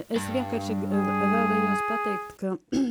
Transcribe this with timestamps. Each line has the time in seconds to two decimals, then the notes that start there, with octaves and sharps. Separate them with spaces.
0.16 G2
0.91 G#4